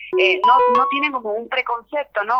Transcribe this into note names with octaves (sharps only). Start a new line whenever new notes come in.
F#4
B5
B4
C#6